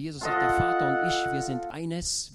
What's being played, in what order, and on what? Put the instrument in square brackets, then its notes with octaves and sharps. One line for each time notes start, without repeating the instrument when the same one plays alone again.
[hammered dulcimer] F4 A4 D#5 [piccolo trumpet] F#5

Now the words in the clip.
Jesus sagt, der Vater und ich, wir sind eines,